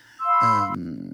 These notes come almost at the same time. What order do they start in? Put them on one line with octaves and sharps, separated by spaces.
E6 C6 F5 B5